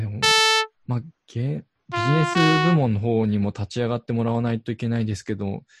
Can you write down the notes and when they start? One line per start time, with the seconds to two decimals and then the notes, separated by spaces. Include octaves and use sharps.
0.23 A4
1.93 F4
2.35 F#4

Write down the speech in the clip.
でも、まあ、ゲビジネス部門の方にも立ち上がってもらわないといけないですけど、